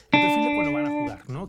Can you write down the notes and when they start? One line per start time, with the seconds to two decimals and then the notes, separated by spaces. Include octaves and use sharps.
0.14 D4